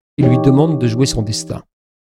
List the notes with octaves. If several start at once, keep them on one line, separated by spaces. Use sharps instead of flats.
E3 D#4 G4 C#5